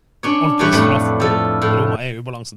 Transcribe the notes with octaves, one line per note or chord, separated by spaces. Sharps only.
C#4 D4 C#5
E3 G3 D4 B4 C#5
F2 A2 A3 B4
F3 A4
A2